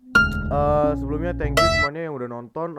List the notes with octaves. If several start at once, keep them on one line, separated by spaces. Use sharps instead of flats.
E1 D2 G#3 F6
A#1 C#4
A#1 C#3
F1 D2 E5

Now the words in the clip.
eh sebelumnya thank you semuanya yang udah nonton.